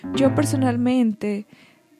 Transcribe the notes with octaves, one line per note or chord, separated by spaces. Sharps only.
F#2
C3
A2